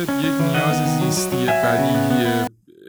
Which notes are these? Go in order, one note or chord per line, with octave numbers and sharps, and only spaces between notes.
C#4
C#4
E3
D#3 D#5 F#5
B3
D#3
F#3
F#3
F#3
F#3 E5 G#5
B3
C#3
B3
B3
B3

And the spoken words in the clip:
یک نیاز زیستی بدیهی